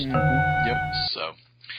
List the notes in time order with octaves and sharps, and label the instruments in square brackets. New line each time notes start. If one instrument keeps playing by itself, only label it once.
[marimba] F2 D3 D#3 [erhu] F#5